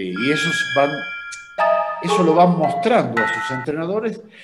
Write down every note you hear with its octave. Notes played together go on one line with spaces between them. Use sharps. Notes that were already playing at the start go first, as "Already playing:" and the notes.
F6 G#6 D7
D#5 E5 G#5 A#5 D#6 A6
G#4 A4 G#5 C#6
F5
A5 E6 F#6 A#6 B6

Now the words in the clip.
y esos van, eso lo van mostrando a sus entrenadores